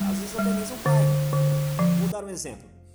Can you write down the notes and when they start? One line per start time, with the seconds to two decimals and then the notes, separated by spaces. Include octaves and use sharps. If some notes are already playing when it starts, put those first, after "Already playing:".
Already playing: G3
0.38 G3
0.86 D3
1.33 D3
1.79 F3